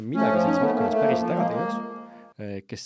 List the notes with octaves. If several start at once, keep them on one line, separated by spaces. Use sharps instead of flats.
A3 C#4
F3
C#4 D#4
A3 B3
A3 A#3
A3
F3
F3
G#3 A#3
A#3